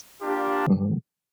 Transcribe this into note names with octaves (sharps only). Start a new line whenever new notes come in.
A#3 D4 F4 G4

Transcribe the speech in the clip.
うん、で、